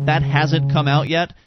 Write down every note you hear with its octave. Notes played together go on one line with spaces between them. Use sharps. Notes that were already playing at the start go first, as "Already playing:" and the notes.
Already playing: C#3
C#3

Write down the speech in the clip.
That hasn't come out yet.